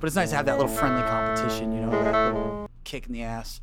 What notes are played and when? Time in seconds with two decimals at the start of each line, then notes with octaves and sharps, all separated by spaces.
0.17 A2
0.46 C#4
0.61 A2
0.75 A3
1.03 A2
1.47 A2
1.90 A2 G#3
2.04 G#3
2.12 A3
2.33 G#3